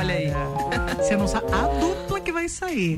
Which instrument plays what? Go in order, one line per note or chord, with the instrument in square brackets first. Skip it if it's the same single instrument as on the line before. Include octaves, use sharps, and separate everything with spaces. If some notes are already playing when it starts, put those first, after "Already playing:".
Already playing: [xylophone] F6
C#5
[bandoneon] C#3 [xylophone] C6
[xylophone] G#5
[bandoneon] F3
[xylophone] F6
[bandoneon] D#3 [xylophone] C#5
[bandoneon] C3 [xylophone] A#4
[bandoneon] C3 [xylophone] A#4
[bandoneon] D#3
[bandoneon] C#3 [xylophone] F5
[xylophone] C#5
[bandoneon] F3
[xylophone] A#4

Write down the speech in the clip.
olha aí. Você não sabe a dupla que vai sair.